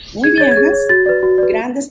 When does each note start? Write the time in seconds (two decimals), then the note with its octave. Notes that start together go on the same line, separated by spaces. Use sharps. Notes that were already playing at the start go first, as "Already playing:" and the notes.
0.24 G#4 G#6
0.38 C#5 A6
0.51 G#6
0.57 G#4
0.73 C#5
0.89 F#4 A6
1.06 B4 D5
1.23 F#4
1.38 B4 D5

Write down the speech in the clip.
muy viejas, grandes